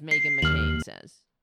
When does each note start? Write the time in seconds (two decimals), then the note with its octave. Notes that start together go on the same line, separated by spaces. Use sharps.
0.11 C7
0.42 D#2 F6 F#7